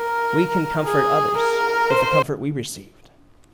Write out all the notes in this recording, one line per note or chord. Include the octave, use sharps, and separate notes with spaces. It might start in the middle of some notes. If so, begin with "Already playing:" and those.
Already playing: A#4
G#4
A#4
C5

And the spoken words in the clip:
we can comfort others with the comfort we received.